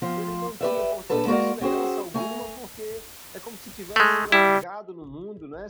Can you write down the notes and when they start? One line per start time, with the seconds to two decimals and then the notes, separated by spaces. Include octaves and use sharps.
0.02 F3 C4 F4
0.61 G4 B4 D5 E5
1.10 A#2 D4 A4 B4 A5
1.26 G#3 A#3 F#4 A#4 D5
1.61 C4 C#4 F#4 G#4 C5
2.14 A3 G#5 A#5
3.96 G#3 A3
4.32 G3 E4